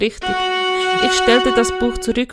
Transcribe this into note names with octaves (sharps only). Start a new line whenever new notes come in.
F#4 F#5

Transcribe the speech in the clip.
richtig. Ich stellte das Buch zurück